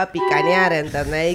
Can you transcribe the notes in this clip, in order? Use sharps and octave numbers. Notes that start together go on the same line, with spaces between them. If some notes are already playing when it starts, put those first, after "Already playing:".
F#4 G4 B5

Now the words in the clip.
a picanear, ¿entendés?